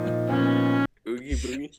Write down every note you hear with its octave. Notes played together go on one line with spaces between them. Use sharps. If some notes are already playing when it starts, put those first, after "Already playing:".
Already playing: A#2 F3 D#4
A#2 F3 B3 C#4 D#4